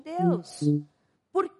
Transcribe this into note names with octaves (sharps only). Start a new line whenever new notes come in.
F3
D3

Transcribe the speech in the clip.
Deus? Por